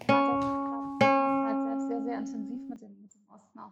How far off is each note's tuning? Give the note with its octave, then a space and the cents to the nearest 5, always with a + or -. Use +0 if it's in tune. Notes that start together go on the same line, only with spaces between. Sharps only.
C#4 +0
C#4 -30